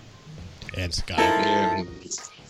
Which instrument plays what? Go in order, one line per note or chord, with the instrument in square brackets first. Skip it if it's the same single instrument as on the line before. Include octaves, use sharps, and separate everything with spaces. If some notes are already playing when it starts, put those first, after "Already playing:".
[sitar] F3 A4 [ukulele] D#4 E4 A#4